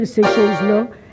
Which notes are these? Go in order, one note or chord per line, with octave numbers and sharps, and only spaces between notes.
F4 G4 A#4 C#5 D5 G5